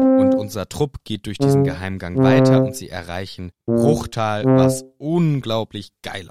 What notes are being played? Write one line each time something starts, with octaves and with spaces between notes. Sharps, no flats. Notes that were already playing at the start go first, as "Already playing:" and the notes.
Already playing: C4
C#3
C3
A#2
C3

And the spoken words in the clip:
Und unser Trupp geht durch diesen Geheimgang weiter und sie erreichen Bruchtal, was unglaublich geil